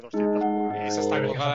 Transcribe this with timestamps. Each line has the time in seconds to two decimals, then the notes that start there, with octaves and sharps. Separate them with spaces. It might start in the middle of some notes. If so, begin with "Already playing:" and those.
0.14 G#3 D#4
0.41 G#3 F#5
0.69 G#2 D#4
0.98 A#4